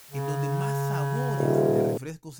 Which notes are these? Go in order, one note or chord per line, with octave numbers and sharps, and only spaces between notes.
C#3
D#1